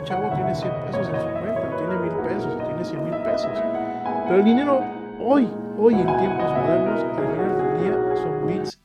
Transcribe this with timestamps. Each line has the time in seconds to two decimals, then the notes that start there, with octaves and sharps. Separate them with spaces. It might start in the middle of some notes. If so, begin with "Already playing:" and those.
Already playing: E1 D#2 C#3 C#5
0.10 F#5
0.31 E1 D#2 C#3 E5
0.62 D#5
0.93 F#2 E3 A#3 C#5
1.14 D#5
1.35 E5
1.56 F#2 E3 A#3 C#5
1.72 B4
1.87 A#4
2.03 G#4
2.14 G#4
2.18 B1 B2 A#3 E4 F#4
2.39 A#4
2.60 D#5
2.81 B1 B2 A#3 E4
2.96 D#5
3.12 E5
3.28 D#5
3.43 A#2 G#3 B3 E4 E5
3.75 F#5
4.05 A#2 G#3 B3 E4 G#5
4.26 F#5
4.47 F#5
4.68 A#2 G#3 D#4
5.31 A#2 G#3 D#4
5.92 C#2 B2 F#3 B3 E4 F#5
6.08 G#5
6.24 F#5
6.39 D#5
6.55 C#2 B2 F#3 B3 E4 E5
6.86 A#4
7.18 B1 A#2 A#3 C#4 G#4
7.39 F#4
7.59 G#4
7.79 B1 A#2 A#3 C#4 F#4
8.11 G#4
8.42 G#2 D#3 F#3